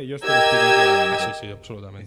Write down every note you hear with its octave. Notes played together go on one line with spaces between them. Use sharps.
G4 A#4 D#5 E6 G#6